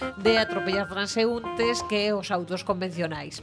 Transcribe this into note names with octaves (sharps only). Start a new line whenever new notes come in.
C4 F6
F4 F6
G6
F4
F6
F4 C6
C6
C6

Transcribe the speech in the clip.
de atropellar transeúntes que os autos convencionais.